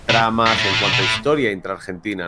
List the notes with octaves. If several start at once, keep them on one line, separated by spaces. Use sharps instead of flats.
B2
G2
A2
G2
A2
C#3
B2
A2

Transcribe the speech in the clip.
tramas, en cuanto a historia intraargentina.